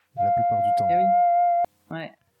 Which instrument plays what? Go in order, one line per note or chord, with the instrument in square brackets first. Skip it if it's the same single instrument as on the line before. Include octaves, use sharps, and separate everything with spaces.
[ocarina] F5